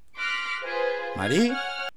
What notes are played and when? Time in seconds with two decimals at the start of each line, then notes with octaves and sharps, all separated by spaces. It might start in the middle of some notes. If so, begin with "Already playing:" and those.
0.18 C6 D6 F6 F#6 A#6 B6
0.61 F4 G#4 B4 C5
1.18 F5 G#6
1.48 C#5 F#5 G#5 F6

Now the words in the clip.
¿Mari?